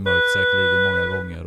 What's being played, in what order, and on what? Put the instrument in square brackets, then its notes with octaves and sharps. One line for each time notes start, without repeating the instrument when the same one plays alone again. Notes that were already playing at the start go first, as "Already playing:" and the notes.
[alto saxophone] B4